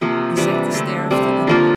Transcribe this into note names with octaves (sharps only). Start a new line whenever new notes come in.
C3 F3 A#3
C3 E3 G3 D4
D3 A3 C4
C3 G3 C4
D3 F3 A#3 F4